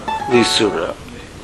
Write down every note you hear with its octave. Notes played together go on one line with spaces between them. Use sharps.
A5
G#5
F#4 A4 C#5 F#5